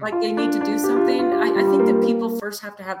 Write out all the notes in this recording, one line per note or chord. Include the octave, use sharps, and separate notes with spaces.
F4
D4
D4
G4
F4
D4
F4
G4
F4
G3
G3
A#3
A#3
A#3